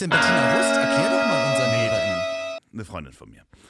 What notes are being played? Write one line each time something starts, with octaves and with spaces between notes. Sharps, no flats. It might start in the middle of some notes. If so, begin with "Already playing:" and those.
A#3 C#4 E5 D#6 F#6 G#6